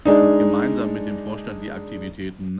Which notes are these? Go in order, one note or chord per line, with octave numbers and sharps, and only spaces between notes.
G#3 D4 D#4